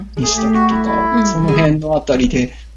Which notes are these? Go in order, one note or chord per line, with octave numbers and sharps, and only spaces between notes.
G#3
A3 G#4
G4
F#4
E4
E4
G#3 E4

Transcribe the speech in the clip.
にしたりとか、その辺のあたりで。